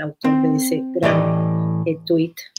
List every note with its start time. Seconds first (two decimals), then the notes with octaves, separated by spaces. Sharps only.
0.24 C4
1.03 A2 E3 G4 D5 D#5